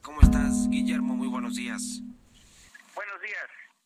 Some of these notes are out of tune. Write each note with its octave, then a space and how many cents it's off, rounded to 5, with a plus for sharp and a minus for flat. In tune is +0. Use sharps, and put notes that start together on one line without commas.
G#3 +0 B3 -5